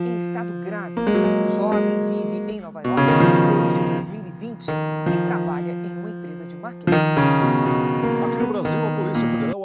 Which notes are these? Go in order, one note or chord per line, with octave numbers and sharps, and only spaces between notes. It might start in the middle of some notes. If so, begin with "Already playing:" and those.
Already playing: F3
A#3
G#3
F#3
G#3
G#3
B2
C#3
D#3
F3
D#3
F3
F3
D#3
C#3
B2
B2
A#3
B3
D#3
A#2